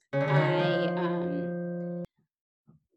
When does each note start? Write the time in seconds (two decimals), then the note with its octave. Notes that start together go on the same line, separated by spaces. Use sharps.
0.13 C#3
0.20 D3
0.28 C#3
0.36 D#3
0.59 F3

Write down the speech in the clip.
I, um,